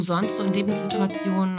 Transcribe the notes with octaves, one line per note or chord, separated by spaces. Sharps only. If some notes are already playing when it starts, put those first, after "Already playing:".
D#4 E4 F#4 G4 C5
D#3 G#3 G4
A3 F4 F#5
D#4 E4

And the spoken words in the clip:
sonst so in Lebenssituationen